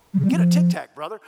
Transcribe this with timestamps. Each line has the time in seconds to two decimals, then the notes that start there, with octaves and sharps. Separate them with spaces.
0.13 G3
0.19 C#3
0.24 G3
0.29 C4
0.35 F3